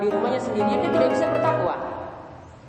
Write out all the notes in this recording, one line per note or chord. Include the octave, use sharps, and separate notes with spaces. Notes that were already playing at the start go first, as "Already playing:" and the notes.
Already playing: A#2
F#3 D#4
A#2
A#2
G#3 C#4
B2 B3
C#4
B2 D#4 E4
G#3 C#5
B2 E5
E5
B2 D#5